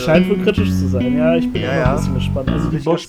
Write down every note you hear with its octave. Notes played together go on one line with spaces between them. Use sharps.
F#3
F#2
B3
G#2
F#1
A#1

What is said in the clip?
scheint wohl kritisch zu sein, ja, ich bin ja, noch ein bisschen gespannt. Also die Box